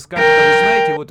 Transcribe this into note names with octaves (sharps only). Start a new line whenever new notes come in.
A#4 G5